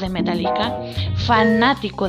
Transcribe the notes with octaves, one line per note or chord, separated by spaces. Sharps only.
F#3 A3 C#4 E4 F4
B4 D#5 F#5 G5 A5 C6
D#5
F#2
A#4 E5 A#6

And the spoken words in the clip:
de Metallica, fanático